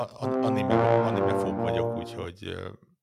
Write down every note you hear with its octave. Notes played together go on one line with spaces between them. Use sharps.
C3
A#2
G2
A#2